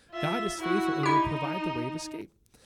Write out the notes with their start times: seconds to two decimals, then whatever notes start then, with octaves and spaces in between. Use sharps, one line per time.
0.12 F4 E5
0.58 E4 F#4
1.03 D#4 E4 G4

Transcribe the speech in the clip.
God is faithful and will provide the way of escape.